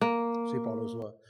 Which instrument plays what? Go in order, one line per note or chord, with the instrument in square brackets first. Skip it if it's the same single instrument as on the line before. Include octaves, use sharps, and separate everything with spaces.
[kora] A#3